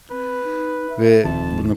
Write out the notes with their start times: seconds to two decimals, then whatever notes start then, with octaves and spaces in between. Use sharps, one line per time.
0.11 C4 B4
0.44 D#4
0.90 E5
1.25 D#1 B1 F2 D#3 A5